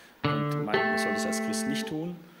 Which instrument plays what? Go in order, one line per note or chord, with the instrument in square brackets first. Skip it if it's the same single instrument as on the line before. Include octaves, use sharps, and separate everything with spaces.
[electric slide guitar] D3
[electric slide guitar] A3 [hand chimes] G4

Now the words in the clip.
und meint, man soll das als Christ nicht tun,